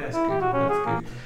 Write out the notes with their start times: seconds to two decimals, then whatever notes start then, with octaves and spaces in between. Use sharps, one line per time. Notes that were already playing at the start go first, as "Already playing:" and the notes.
0.14 E4
0.29 G4
0.41 F#4
0.53 C#4
0.69 G#4
0.86 A#3